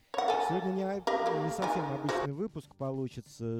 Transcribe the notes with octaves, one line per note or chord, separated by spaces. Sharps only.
C#5 F#5
A4 G#5
G4 D#5 F5
A3 A#3
D#3 G#3 G#5
F#4 G#4 C5